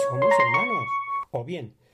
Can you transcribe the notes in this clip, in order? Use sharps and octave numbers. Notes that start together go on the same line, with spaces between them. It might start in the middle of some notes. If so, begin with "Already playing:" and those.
Already playing: C#5
C6
A#5
C6
C#6